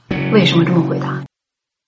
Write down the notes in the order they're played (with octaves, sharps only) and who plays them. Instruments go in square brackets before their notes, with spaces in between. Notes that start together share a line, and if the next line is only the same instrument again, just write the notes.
[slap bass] C#3 F#3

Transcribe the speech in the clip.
为什么这么回答？